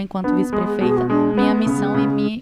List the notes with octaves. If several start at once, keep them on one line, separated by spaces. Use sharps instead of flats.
B3 D4
G#3 G#4
B2 F#4
G#4
F#4
G#3 D4
B3 C#4
A3
C#3
G#3
C#3